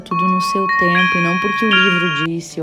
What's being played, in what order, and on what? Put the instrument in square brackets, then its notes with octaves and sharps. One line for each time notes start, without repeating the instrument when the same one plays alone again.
[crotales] C#6
A#6
G#6 D7 D#7 G7
F6 G#6 D7 F7 G7